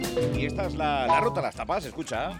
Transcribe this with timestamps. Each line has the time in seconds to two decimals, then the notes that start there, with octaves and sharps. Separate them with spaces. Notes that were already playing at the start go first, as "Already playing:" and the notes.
0.17 E2 B2 D3 B4
0.50 D2
1.08 C#3 E5 G#5 B5